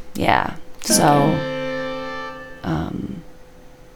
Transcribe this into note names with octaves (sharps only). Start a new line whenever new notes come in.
D3 C4 E4 A4 D5 D#5 G6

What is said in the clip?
Yeah. so, um,